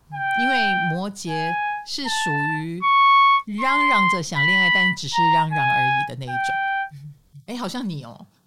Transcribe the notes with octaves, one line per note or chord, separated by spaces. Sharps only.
G5
G#5
A5
C#6
C6
B5
A#5
G#5
G5